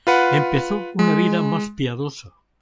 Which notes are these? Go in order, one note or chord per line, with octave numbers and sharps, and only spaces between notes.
F4 B4 F#5
G#3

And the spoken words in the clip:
empezó una vida más piadosa